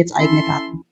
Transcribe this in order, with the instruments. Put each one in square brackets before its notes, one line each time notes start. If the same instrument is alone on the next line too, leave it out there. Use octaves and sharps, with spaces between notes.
[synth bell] C#4 E4 [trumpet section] A4 E5 C6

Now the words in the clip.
jetzt eigene Daten.